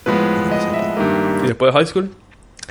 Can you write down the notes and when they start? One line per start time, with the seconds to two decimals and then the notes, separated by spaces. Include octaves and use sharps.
0.06 A2 F3 G#3 B3 B4
0.51 D#5
0.74 E5
0.97 G2 D#3 G3 A#3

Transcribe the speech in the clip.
Para que lo sepan. ¿Y después de high school?